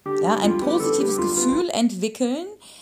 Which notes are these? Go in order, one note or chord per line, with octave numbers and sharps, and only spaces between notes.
D3 G4
G3
F2 F4
B3 G4
D3 A4
G3 G4
F2 F4
B3 F4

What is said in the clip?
ja, ein positives Gefühl entwickeln